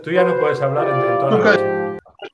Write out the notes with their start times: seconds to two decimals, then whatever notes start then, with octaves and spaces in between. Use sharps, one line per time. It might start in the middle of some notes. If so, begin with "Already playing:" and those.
0.15 F#4 B4 C5
0.78 F3 E4 F4 G4 D5
1.41 G#2 F3 G4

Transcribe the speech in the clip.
tú ya no puedes hablar en, en toda la noche. ¿Qué